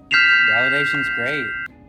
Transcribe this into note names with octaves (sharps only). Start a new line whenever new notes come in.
F6 G6 B6 C7 E7 F7